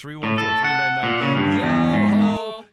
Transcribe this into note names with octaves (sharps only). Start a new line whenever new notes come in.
A2
A4
F#5
A#2
C#3
G2
E2
G#2